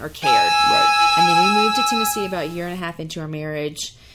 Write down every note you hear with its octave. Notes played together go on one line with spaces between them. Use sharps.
G#5 E6